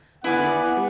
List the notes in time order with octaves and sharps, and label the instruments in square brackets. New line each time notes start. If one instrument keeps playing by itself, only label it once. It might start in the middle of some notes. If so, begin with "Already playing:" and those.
[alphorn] B3 [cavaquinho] E4 G#4 D5 [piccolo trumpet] F#5